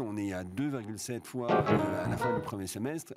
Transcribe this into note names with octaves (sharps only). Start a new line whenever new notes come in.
F3 G#3 A3 C#4 F#4 G4
A2 D#3 F3 G#3 C#5 E5
D#4
A#1
A#3 A#4 B4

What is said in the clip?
On est à 2,7 fois à la fin du premier semestre.